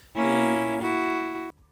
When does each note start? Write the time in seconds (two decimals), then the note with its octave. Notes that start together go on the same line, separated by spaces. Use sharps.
0.15 A#3 C#4 E4
0.82 E4 F#4